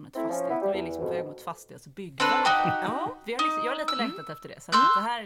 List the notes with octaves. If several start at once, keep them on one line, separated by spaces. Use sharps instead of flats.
A3 C4 E4
F3 C#4
B3 E4
G3
E2
F2 G#2 B2
C4 D4 A4 B4
D#4 F#4 G4
D#4
E6
C6 E6 F#6 G6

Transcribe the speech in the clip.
om ett fastighet. Nu är vi liksom på väg mot fastighetsbyggvärlden. Ja, Vi har liksom, jag har lite längtat efter det, så att det här är